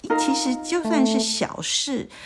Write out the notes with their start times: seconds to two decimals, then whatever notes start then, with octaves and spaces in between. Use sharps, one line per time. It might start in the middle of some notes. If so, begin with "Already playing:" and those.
0.10 D#4 F4 A#4
0.85 A3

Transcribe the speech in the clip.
其实就算是小事，